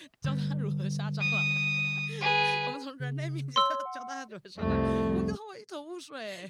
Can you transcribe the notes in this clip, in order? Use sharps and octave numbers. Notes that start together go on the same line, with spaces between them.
D3 G3
D#6
G#4 B4
C#3
C#5 C6 E6
F#5
C2 F2 A3